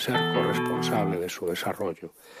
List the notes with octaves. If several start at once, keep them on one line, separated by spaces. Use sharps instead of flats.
E2 A4
B2
B2
E2
E2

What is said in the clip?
ser corresponsable de su desarrollo.